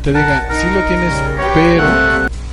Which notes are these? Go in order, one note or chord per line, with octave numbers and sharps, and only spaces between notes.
A#4 F#5 A5
D#4 A#4
C#3 G3
G4 B4 C#5
C3 G3 A3 A#3 F#5 F#6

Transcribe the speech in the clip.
te diga, sí lo tienes, pero